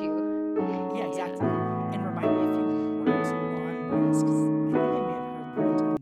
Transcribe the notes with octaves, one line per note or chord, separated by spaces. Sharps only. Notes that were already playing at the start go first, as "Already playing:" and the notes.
Already playing: G#3 D#4 G#4 D#5
F#3 C#4 F#4 A4
A2 E3 B3 F#4
A3 D#4 F#4 C#5 E5
E3 B3 E4 A4 C#5
D#3 A3 C#4
B3 F#4 B4 E5
E3 A3 D#4 F#4 C#5